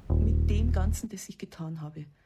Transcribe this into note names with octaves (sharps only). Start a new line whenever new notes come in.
D#1